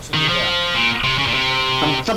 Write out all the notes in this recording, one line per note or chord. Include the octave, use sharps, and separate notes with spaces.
D#3
F3
A#2
C3
C#3
A#2
C3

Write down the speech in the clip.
στην ιδέα. Θα, θα